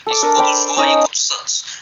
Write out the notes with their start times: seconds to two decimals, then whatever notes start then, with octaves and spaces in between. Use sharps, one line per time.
0.07 A4 D6
0.22 D4 A4 A#4
0.37 C5 D5 G5 B5
0.77 C#4 D#4 D#5 A#5